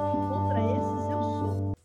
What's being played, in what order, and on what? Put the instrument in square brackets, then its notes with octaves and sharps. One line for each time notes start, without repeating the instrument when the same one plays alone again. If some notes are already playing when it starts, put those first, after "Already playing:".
Already playing: [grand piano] G2 [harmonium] D4
[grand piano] G2
G2
A3
G2
G2
A3
G2